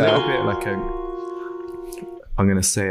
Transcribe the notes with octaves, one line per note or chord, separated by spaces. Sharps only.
F4 F#4 A#4 G#5 C6